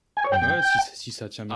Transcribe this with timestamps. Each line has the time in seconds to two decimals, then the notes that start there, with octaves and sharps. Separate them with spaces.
0.17 G#5
0.24 C#5
0.32 G5